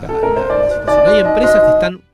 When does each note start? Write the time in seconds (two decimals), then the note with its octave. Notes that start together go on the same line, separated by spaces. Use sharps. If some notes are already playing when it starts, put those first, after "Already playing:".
0.09 A4
0.23 A#4
0.36 C5
0.49 D#4 D5
0.69 F#4 C5
0.87 D#4 D5
1.06 F#4 C5
1.25 D#4 D#5
1.43 F#4 C5 D#5
1.63 D#4